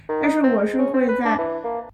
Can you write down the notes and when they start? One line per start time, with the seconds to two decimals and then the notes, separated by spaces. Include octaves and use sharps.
0.09 D#3
0.24 D#4
0.43 C4
0.59 G#3
0.79 C#4
0.94 C4
1.09 B4
1.25 D4
1.39 E3
1.64 A#3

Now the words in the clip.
但是我是会在